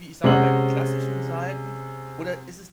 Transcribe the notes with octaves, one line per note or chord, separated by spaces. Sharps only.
C3 G#3 C#4 F#5 F#7